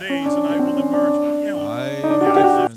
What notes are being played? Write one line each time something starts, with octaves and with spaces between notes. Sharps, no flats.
C#4
D4
C4
C#4
D4
D#4
D4
F#4
G4
G4
F#4